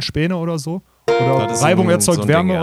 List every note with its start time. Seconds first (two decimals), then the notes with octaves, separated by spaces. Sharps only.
1.08 F4 A#4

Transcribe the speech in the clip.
Späne oder so? Oder Reibung erzeugt so Wärme Ding, ja.